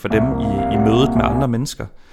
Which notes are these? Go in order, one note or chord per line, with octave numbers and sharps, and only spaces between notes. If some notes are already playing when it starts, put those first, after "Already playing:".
C2 E5
A#3
F5
G3 F5
G3 F#5
A#2
C2
G#5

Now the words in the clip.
for dem i, i mødet med andre mennesker.